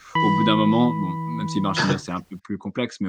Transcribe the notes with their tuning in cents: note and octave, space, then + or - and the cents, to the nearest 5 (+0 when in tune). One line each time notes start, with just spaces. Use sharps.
E3 -30 B5 +0